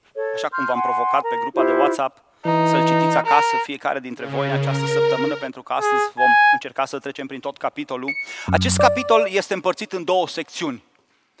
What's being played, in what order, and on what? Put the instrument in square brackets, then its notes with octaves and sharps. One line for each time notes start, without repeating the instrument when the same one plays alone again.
[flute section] A4 C#5
C6 F6 G6
F#5 G#5 C6
A#4 A#5
E4 F4 G4 C5
[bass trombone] E3 [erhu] D#4
[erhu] A#4
[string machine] C#3
A#4
[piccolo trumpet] G#4
G#5
[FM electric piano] C#7
F#2
D5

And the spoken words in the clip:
așa cum v-am provocat pe grupa de WhatsApp, să-l citiți acasă fiecare dintre voi în această săptămână, pentru că astăzi vom încerca să trecem prin tot capitolul. Acest capitol este împărțit în două secțiuni.